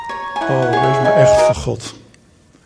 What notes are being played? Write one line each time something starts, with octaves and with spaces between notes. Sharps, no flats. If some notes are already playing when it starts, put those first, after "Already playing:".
Already playing: A#5
C#5
G#5
E4 F#5
F#5
G#4 C#5
E5
D#4 G#5
F#4 A#4 D#5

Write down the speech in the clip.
Oh, wees maar echt voor God.